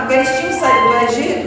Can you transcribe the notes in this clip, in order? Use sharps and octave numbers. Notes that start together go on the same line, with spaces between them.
G5
C6